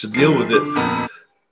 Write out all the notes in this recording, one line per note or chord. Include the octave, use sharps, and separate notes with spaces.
F1 F3 C7
D3 D6
D#1 F2 B3 A#4